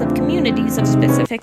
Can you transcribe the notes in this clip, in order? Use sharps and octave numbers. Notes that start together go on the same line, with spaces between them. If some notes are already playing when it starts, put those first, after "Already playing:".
Already playing: E2 C#3 F3 A3 C4 D4
C4
C4
C3 D#3 G#3 C4
B3 C#4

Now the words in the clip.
of communities of specific